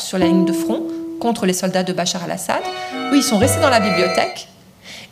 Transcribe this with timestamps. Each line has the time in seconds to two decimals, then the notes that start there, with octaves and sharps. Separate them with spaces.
0.22 E4
2.60 F#4 D#5 F#5
2.93 D#3 C4 F#5
3.42 D2 G2 D#3 B4 E5
3.79 F#5 C7 D7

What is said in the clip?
sur la ligne de front contre les soldats de Bachar al-Assad. Oui, ils sont restés dans la bibliothèque.